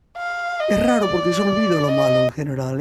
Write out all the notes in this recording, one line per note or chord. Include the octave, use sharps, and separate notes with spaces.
F5
D#5
D5
D#5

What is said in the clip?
Es raro porque yo olvido lo malo en general.